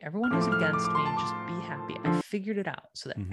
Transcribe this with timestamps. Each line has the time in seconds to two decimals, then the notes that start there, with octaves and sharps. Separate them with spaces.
0.23 F6
0.31 A2 F3 A3 D6
0.41 D6
0.52 F6
0.63 F6
0.73 D6
0.84 D6
0.95 C6
1.06 A5
1.17 D6
2.04 D3 F3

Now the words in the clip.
Everyone who's against me, just be happy. I figured it out so that mm-hmm.